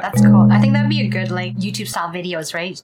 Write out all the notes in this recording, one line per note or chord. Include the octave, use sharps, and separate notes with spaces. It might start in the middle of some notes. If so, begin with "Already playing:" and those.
B2 G#3